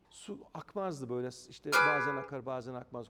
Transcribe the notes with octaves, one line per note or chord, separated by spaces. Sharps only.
G#4 B4 D6 F6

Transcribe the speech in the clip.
Su akmazdı böyle işte bazen akar bazen akmaz.